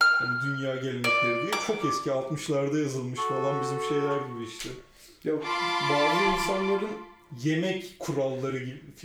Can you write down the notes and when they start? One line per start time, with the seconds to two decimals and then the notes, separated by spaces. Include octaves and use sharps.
0.01 F6
1.04 D5
1.53 D6
3.17 F#4 A4
5.43 F4 A5 B5 C6 D6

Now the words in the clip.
Hani dünya gelenekleri diye. Çok eski 60'larda yazılmış falan bizim şeyler gibi işte. Ya bazı insanların Yemek kuralları gibi